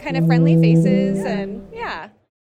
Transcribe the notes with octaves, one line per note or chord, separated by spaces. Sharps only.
E3
G3